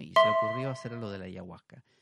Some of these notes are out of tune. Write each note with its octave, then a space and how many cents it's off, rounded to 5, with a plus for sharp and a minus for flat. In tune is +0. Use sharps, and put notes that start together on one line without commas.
E5 +0 C6 +0